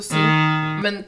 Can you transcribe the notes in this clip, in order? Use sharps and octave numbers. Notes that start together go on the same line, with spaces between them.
D#3